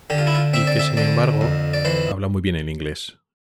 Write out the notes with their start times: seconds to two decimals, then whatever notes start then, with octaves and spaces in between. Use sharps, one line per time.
0.10 D3 G4
0.18 F4
0.27 E4
0.35 F4
0.53 C4 E5
0.67 D5
0.79 E5
0.97 D3 D5
1.41 F2
1.74 D5
1.85 E3 C5